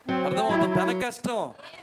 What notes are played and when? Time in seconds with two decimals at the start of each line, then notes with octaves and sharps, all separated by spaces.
0.08 F#3 C4
0.29 C4
0.49 F#3 E4
0.70 E4